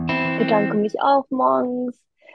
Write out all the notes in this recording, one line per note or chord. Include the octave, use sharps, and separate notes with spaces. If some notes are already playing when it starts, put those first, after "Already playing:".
Already playing: E2
C4 E4
E3
C4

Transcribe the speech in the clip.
bedanke mich auch morgens